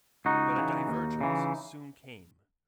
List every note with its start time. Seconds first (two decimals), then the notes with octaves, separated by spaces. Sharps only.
0.25 C#2 D#4 F#4
0.58 C#3 E3
0.88 D#2
1.21 C#3 E3